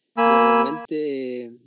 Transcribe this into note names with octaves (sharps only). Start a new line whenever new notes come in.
A#3 G#5 B5 E6